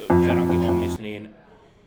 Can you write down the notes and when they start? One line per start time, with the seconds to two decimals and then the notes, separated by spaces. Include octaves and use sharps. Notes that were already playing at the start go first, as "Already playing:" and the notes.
0.10 F2
0.30 F2
0.49 F2
0.69 F2